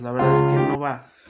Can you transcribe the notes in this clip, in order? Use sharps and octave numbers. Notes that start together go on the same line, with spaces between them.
C#2 C#3 F4
D#3 G4